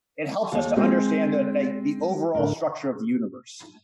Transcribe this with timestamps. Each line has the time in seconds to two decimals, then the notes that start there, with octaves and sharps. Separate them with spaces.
0.52 D#2
0.77 G#3 C4
2.35 A2 D3 A#4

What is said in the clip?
it helps us to understand the, the, the overall structure of the universe